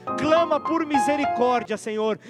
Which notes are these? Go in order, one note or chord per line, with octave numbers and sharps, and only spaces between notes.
A#2 G#3 C4 D#6
D#6
C6
C6
G#5
F5